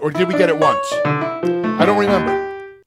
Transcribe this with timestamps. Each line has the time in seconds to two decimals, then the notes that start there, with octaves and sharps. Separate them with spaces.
0.15 E4
0.33 D4
0.62 C#5
0.92 D5
1.05 D3
1.21 E4
1.43 F3
1.64 A3
1.80 G#2
2.07 D#2
2.27 G4